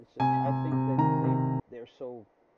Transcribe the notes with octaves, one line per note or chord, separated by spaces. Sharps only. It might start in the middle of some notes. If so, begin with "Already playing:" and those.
C3 G#5
C3
C3
D#3 A#5
C3